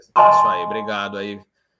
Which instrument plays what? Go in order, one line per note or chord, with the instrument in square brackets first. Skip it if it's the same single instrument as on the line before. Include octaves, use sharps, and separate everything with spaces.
[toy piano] D#5 G#5 A5 C6 C#6